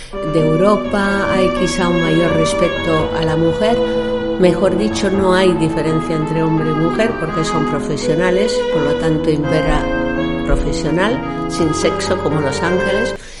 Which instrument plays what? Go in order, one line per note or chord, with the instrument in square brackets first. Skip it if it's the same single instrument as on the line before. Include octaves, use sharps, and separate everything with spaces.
[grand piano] G3 [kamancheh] D5
[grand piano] B2
B2
[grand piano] F#1 [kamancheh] C#5
[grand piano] E2
[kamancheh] D5
[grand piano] B2
[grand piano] E2 [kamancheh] C#5
[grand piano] B2
[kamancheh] C#5
[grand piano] G3
[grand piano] F#1 [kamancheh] D5
[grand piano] G3
[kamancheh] C#5
[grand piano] F#1
[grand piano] A1 [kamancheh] B4
[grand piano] A1
A1
A2
A2
A2
[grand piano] F3 [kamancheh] B4
[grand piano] A2
[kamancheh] C#5
[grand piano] A1
[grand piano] A1 [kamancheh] G#4
[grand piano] A2
[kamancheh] A4
[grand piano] A2
[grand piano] B1 [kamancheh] G#4
[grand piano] G#3
[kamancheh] A4
[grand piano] G#3
[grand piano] B2 [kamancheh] G#4
[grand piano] B2
[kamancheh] G4
[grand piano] B1
[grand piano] G#3 [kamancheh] G#4
[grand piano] B2
G#3
[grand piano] B1 [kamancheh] B4
[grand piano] G#3
B1
E2
E2
E3
[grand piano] C#3 [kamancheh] C5
[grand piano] E2
[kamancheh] C5
[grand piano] E2
[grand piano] E3 [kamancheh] C#5
[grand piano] E2
[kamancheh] B4
[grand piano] E3
[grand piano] E2 [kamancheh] A#4
[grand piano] C#3
[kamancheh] G#4
[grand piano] E3
F#2
G3
F#2
[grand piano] D3 [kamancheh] A#4
[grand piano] G3
[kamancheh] C5
[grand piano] G3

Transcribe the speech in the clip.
de Europa hay quizá un mayor respeto a la mujer. Mejor dicho, no hay diferencia entre hombre y mujer porque son profesionales, por lo tanto impera profesional, sin sexo, como Los Ángeles.